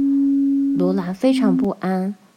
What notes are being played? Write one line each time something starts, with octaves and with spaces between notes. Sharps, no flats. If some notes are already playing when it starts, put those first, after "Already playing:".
Already playing: C#4
C4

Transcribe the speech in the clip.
罗兰非常不安，